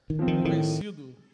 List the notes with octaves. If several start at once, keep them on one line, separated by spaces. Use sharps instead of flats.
D#3
F3 C4
D#3
A2 D#3